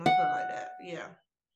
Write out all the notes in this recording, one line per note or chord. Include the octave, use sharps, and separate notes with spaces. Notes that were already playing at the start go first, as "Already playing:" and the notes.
F#5